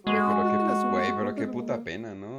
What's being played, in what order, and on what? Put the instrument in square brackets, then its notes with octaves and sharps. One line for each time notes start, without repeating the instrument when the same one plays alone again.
[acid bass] G#3 [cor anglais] F#4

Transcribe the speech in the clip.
como, Güey, pero qué, güey, pero qué puta mamá. pena, ¿no?